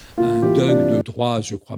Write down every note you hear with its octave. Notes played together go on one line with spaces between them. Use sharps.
A#3 F4
E3 G4
C3 D4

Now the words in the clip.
un Doug de droit, je crois.